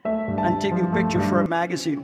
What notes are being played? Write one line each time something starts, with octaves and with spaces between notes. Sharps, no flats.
A3 E5
G2
A5
G2
F3
A3
G2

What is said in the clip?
and taking pictures for a magazine.